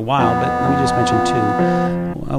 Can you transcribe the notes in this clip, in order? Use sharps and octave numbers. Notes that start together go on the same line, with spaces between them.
F2 B3
F2
F4
F3